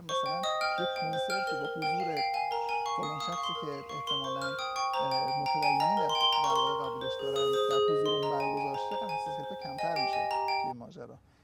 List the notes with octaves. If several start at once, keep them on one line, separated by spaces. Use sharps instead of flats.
C5 C#6
G5
D#5 D#6
G5 F6
C5
G5
C5
G5 F6
A#4 F6
A#4
A#4 G5
F5
F5 G5
F5 G#5
A#4 A#5
A#4 G#5
F5 C#6
F5 D#6
F5 D#6
C#6
F5
C6
A#4
F5
F5 C#6
A#4 C6
C5 C#6
C5 F6
G5 D#6
G5 C#6
C5 A#5
G5
G5
G5 A#5
G5 G#5
D#5 A#5
A#4
C6
G5
C6
G5 A#5
C#6
A#4
C6
A#4
A#4
C5
G#4
G#4 D#6
C5 D#6
G#4 D#6
D#5
D#5 C6
D#5 A#5
G5 G#5
G5 G#5
C5 A#5
C5 A#5
C5 G#5
C5
C5
G5
D#5 G#5
G4 G5
D#5 G#5
G4 A#5
G5